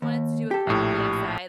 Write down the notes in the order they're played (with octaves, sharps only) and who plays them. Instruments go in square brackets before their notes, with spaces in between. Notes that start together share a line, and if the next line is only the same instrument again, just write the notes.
[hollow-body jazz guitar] D#2
G4 A4
[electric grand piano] A#1 A2